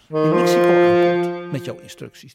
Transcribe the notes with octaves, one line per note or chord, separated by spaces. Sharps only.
D#3
F3